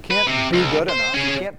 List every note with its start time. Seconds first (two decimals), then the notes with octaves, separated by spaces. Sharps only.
0.11 B4
0.27 C3
0.53 C#2
0.89 C5
1.14 C#4 G#4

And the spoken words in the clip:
can't be good enough. You can't